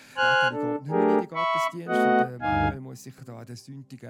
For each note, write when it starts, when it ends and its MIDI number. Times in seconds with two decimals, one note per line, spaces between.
0.17 0.48 72
0.17 0.48 80
0.17 0.48 89
0.17 0.48 90
0.52 0.76 62
0.52 0.76 69
0.90 1.19 57
0.90 1.19 62
0.90 1.19 67
0.90 1.19 68
0.90 1.19 70
1.35 1.67 76
1.35 1.67 83
1.35 1.67 85
1.88 2.21 57
1.88 2.21 59
1.88 2.21 66
1.88 2.21 75
1.88 2.21 78
2.42 2.68 38
2.42 2.68 43
2.42 2.68 63
2.42 2.68 77
2.42 2.68 80